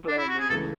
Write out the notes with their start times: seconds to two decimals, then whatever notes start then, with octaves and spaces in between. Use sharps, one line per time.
0.08 D4
0.17 E4
0.28 F#4
0.39 G#4
0.50 C#2 C#3 E3 A3 A4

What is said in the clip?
play me,